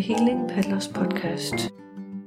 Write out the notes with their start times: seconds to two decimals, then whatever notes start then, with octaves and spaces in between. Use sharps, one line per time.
0.09 D#4 B4 D#5 G5 G#5
0.29 F3 G3 B4 G5
0.65 D4
0.94 G#3 C4 E4 F#4
1.25 D3 G#4
1.51 A#1 E4 F4 C7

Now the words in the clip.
Healing Pet Loss podcast.